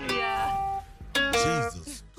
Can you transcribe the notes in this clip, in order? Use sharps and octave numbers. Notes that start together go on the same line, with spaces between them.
G4
C#4
A#3